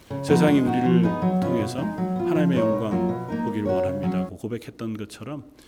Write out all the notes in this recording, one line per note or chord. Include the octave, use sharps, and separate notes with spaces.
C#3
F3 B3 D#4 F#4
G#3
D#4 F#4
F3
B3 D#4 G#4 D#5
F#3
C#4 F4 B4 D#5
B2
G#3 D#4
F#3
B3 F4
F3
G#3 D#4 A#4 C#5
B2
F#3 A#3 F4
B2
A#3 D#4 A#4
A#3
C#4 F#4 A#4 C#5
C#3
F#3 C#4 G#4